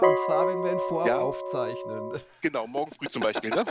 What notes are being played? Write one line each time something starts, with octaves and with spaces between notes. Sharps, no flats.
F#4 C#5 D#5 B5 C6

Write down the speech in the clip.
Und zwar, wenn wir ihn vorab ja. aufzeichnen. Genau, morgen früh zum Beispiel, ne?